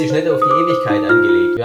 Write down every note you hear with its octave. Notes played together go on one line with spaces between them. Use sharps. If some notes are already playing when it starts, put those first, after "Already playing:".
Already playing: D#4 B4
C5
C5
D#6
C5 D6
C5
D#4
F4 F6
F4